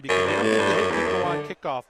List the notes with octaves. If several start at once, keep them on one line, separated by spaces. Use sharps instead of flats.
F#2
G2
A2
G2
F#2
E2
F#2
D3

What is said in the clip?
because they don't get to hit people on kickoff